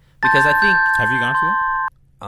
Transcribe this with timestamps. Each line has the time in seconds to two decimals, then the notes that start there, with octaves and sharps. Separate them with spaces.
0.23 A5 C6 G6 A6
0.36 G6
0.62 G6
1.34 C6 G6